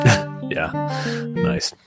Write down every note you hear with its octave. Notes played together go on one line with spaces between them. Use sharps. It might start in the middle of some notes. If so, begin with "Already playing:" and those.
Already playing: D3 D4
G3
C4
D3 D4
C4
A#3
F3 A#4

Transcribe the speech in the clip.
Yeah. Nice.